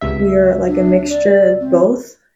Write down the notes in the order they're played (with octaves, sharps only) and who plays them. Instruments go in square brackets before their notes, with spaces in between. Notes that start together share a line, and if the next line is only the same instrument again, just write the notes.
[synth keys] C#2 C3 E5
[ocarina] D4
D5
C4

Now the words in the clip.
we are like a mixture of both